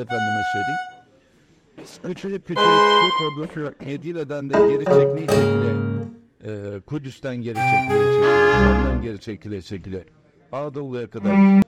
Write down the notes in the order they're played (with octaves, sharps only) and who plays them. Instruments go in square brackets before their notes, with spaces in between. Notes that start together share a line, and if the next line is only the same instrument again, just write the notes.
[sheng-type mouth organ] F#5
[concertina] G#3 B4 C5 [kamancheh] C6
[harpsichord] G#3 D#4 E4
C#3 F#3
[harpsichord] B1 [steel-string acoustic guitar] G#2 C#3 A#3
[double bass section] C3 [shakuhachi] G5
[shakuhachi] G#4
[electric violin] D4 F4
[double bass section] C2
[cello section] G3